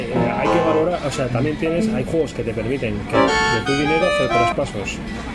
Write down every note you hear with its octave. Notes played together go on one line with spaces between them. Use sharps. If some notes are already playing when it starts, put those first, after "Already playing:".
F#3 G#3 B3
A2 C5
E6
B2
A#6
E5
A3
C4 C#4 E4 G4 A#4 D5
F#4 A4 C#6 F6 G6
F#5 D#6 G6
G#4 G5
D5 D#6
F4 E5 G5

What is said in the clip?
eh, hay que valorar, o sea, también tienes, hay juegos que te permiten que de tu dinero hacer traspasos